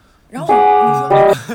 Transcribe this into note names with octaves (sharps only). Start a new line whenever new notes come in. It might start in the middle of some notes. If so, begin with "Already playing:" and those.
G#4 F#5 D6
G3 D#5